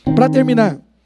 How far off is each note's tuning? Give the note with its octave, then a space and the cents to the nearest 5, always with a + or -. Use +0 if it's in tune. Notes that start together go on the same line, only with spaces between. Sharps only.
D#3 +0 C4 +0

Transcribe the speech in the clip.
Para terminar,